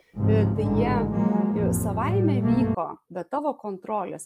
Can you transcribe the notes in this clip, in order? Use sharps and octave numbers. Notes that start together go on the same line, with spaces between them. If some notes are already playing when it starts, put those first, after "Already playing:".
G#1 C#2 G#2 C3 F3
A1 G#2 D3 G#3
F3 F#3 G#3 A#3
A1 F2 A2 F3
A2 G3
B1 G2 B2 A3 A#3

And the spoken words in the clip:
e, tai jie e, savaime vyko, be tavo kontrolės.